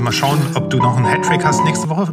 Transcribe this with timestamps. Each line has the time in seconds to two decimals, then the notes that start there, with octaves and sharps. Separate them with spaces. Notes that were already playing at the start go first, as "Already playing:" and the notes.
Already playing: C3 F3
0.08 D#3
0.31 E3
0.56 G2
0.80 D3 B5
1.04 F#3 A#5
1.27 F3 A5
1.44 A#5
1.51 A2
1.59 B5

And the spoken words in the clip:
Mal schauen, ob du noch einen Hattrick hast nächste Woche.